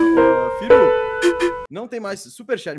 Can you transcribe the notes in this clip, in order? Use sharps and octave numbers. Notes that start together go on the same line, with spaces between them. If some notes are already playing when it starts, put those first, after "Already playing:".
Already playing: E4
A#4 C5
A4 B4
F4
F4